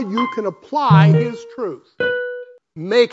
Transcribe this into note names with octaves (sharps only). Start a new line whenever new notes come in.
C6
D#3
A#4
B4